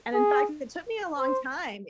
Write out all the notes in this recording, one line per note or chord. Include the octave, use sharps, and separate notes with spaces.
G#4
C5